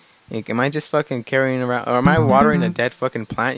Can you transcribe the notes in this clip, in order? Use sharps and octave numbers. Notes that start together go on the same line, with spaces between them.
F3
A#2
G3
A3
F3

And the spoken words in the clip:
like am I just fucking carrying around or am I watering a dead fucking plant?